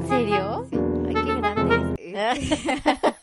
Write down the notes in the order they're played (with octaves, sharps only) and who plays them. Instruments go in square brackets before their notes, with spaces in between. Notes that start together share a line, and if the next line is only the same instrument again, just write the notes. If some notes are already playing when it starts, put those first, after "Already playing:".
Already playing: [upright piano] F2 C3 E3
[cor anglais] G#4
G#4
[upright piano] E2 B2 F#3 A#3 D4
[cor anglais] A4
A4
G#4
[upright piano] E2 C3 F3 G#3 [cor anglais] A4
[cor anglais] A#4